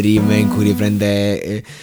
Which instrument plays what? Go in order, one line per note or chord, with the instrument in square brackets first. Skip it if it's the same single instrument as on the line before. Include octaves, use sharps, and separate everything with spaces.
[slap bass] F3 G3 [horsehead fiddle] B3